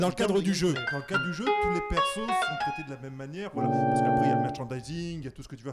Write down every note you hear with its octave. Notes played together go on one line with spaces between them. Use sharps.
F5
G6
F6
G#4
C#5
F#4
F5
G#5
A#2 C#3 A3 D4 G5